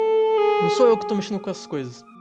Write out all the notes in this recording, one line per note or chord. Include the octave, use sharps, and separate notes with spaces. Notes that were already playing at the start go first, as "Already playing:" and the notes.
Already playing: A4
G#4
G#4